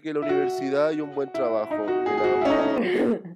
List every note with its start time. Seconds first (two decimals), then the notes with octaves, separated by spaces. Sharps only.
0.22 E4
0.29 F#4
1.34 E4
1.71 D#4
1.88 F#4
2.06 G#4
2.17 G#4
2.24 F#4
2.41 C#4 E4
2.50 D#4
2.59 C#4